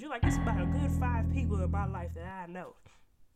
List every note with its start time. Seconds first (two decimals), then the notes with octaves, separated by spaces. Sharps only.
0.23 E1 C#4